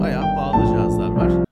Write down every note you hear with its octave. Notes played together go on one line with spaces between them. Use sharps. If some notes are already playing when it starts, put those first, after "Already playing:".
Already playing: G1 G2 D#3
G5
A#1 A2 F3 A5
C2 C3 F3